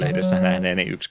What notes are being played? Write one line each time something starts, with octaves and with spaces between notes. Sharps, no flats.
D3
F#3
F#3